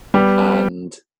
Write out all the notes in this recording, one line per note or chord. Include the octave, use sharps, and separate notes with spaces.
G3 B3 G4